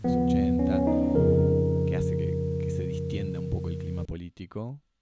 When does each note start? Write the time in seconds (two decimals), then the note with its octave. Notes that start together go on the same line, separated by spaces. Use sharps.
0.04 D#2 C#3 F3 B3
0.59 C#4
0.73 C#4
0.87 D#4
1.14 F2 C#3 F3 A#4